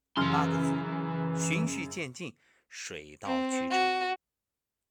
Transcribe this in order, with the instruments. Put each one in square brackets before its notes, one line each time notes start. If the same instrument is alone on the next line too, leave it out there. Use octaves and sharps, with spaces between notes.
[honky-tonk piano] F#2 C#3 F6 [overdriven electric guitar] E3 C6
[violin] C4
F#4